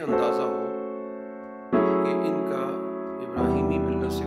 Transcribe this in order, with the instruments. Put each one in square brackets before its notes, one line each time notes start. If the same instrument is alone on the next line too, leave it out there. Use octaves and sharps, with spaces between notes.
[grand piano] A3 C#4 F#4 A4 C5
F#3 A3 C#4 E4 G#4
E2 C3 E3 G3